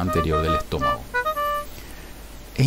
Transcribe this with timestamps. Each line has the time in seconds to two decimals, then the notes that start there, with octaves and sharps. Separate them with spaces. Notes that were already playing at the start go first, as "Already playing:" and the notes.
0.08 D#5
0.17 D5
0.33 D#5
0.47 D#5
0.82 D5
1.15 B4
1.25 D#5
1.36 D5